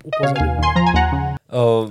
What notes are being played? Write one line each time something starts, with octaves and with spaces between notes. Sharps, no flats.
D#5
C#3 C#5 F5
F5 G#5
D#2
D#2 G#5 C6
F3 A#5
G#5
D#2 F#5 A#5
C#3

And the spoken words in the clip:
upozadňovali. Uh,